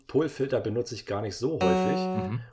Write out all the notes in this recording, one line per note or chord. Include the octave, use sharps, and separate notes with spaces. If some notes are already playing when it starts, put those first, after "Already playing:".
F#3